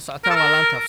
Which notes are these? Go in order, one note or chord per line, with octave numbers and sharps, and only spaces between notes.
A#4
A4
A#4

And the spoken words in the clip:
socotaan waa laanta af